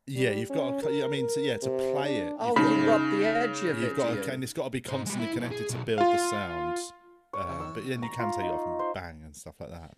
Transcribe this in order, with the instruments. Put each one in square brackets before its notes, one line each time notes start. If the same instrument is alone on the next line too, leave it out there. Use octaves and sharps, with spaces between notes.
[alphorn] G3
C#4
A#4
A#4
C3
D4
[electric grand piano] C#3 [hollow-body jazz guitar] D#4 A5 B5
[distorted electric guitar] G#2 C5
G3 G#3
E4
B1
G#4
B1
[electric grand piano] F4 F5
[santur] C#5
E6
A#5
F4
D#4
C5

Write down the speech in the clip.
Yeah, you've got to. I mean, to, yeah, to play it. oh, you've got you to- rub the edge of You've it, got to, you? and it's got to be constantly connected to build the sound. Um, But then you Ah. can take it off and bang and stuff like that.